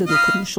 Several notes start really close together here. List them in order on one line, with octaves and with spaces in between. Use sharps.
D#5 F5 B5